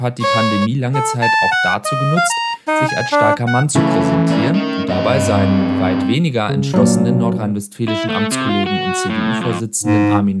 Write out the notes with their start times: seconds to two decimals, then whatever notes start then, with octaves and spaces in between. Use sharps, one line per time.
0.21 C#5
0.94 A4
1.22 A5
1.52 F#5
1.85 D#5
2.16 F5
2.30 A#5
2.68 D#4
2.89 G#5
3.12 D4
3.47 F#5
3.75 C#3 E3 A3 C#4 E4
4.30 A#3 D5
4.54 D#4 A#4
4.88 G2 C4 D#5
6.49 C#3
6.74 G2 A#2 F#3
7.88 E4
8.09 A3
8.32 C3
8.49 F4
8.66 F#4
9.10 A2
9.41 F2
9.83 G#2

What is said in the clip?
hat die Pandemie lange Zeit auch dazu genutzt, sich als starker Mann zu präsentieren und dabei seinen weit weniger entschlossenen nordrhein-westfälischen Amtskollegen und CDU-Vorsitzenden Armin